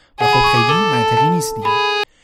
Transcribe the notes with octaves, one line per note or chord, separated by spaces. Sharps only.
G#4 F#5
B5
C#6
D6
A4 D6
A5
A5
G#4 B5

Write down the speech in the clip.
و خب خیلی منطقی نیست دیگه.